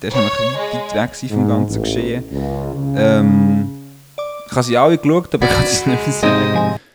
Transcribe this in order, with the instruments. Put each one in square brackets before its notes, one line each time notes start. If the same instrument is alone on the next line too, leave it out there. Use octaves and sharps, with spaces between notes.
[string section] C#5
G#3
[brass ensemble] G#2
A1
C#2
C#3
[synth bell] D5 D6
[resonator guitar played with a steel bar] F#4 [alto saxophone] D5 [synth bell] B5 G#6 B6
[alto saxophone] G#3
[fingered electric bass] G#2 C3 [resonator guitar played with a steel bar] G#3 C4 D#4 [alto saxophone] D#5
[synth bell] F3 G#5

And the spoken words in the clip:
der war nämlich weit, weit weg vom ganzen Geschehen. Ähm, ich habe sie alle geschaut, aber ich kann das nicht mehr sagen.